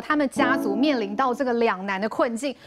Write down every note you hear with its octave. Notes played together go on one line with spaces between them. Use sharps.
A3 C#4 E4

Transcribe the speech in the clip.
他们家族面临到这个两难的困境。